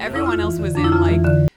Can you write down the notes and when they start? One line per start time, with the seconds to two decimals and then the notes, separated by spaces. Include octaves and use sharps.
0.10 F2
0.16 E4
0.26 E2 F4
0.43 E3
0.59 D3
0.76 F2 D4
0.84 E4
0.92 F2 F4
1.09 E3
1.25 D3